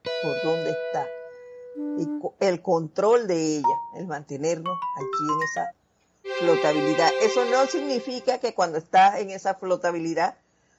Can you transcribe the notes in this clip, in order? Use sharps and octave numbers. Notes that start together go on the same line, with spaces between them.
B4 E5
D4
A#5
C#6
B5
G4
E6
C6
A#6
F5
G4 C5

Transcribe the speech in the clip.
por dónde está. Y el control de ella, el mantenernos allí en esa flotabilidad. Eso no significa que cuando estás en esa flotabilidad,